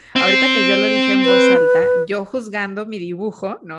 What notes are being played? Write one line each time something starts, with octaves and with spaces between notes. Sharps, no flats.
C4 C5
B4